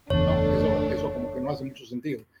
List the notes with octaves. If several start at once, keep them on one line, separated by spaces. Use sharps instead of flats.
F#1 E2 A3 D4 C#5